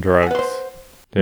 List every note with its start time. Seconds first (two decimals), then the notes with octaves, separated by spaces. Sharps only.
0.23 G#5
0.27 F#5
0.31 B4
0.35 C6
0.39 C5